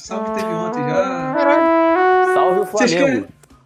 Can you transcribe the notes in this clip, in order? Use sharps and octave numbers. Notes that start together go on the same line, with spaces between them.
A3
B3
C4
E4
F#4
F#4